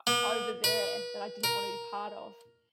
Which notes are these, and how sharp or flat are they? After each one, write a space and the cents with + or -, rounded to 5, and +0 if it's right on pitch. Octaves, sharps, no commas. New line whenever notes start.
B3 -40
B4 -30
A#4 +10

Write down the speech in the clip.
over there that I didn't want to be part of